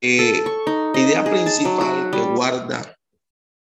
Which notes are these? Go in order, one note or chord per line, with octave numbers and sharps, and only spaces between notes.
A4
C#6
D#4
D#5
G#4
A5
F#3
F#4
G3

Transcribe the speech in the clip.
Eh, la idea principal que guarda